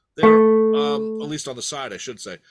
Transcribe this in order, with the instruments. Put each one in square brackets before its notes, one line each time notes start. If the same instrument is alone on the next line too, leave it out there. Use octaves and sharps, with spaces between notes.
[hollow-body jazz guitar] A3